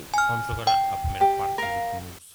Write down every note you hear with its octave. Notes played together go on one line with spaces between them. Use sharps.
G#5 F6
G5
G4
A#4 F5